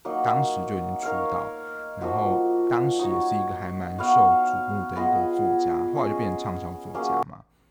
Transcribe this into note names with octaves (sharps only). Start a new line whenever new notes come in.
F#3 A#3 D#4
D#4 A#4 C#5 F5
F3 A#3 D#4 F#4
D#4 F#4 C#5
B3 F#4 C#5 F5
B3 F4 G#4 D#5
C#4 G#4 D#5
F#3 A#3 C#4 G#4